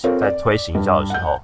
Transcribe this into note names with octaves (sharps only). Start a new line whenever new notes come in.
C4 F4 A4 A#4 C#5
D5
G2
F#5 G6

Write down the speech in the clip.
在推行销的时候，